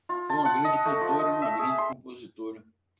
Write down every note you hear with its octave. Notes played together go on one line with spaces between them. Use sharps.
F4
A5
F#5
D#5
A3
F3
D#5
E5
G#4
C6